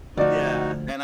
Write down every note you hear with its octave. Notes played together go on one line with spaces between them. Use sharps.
D2 F3 D#4 F#4 D5